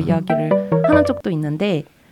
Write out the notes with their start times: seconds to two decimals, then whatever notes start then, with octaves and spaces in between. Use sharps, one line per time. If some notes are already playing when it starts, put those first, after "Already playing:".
Already playing: C#3
0.09 F#3
0.30 A#3 E5 G5
0.51 G3 B4 D5
0.72 E3 A#4 C#5
0.84 E5
0.92 F#2 B4 D5
1.05 D5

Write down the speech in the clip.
이야기를 하는 쪽도 있는데